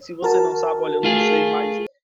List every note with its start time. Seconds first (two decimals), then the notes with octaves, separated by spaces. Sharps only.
0.23 F#4 A#4 A5
1.03 A3 F4 G#4